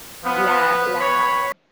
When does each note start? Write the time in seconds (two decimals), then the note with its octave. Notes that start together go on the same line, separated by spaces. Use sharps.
0.25 F3 B3 B4
1.00 C#5 B5